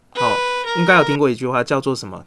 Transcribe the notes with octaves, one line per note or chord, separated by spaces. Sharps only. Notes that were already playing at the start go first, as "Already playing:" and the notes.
B4
A#4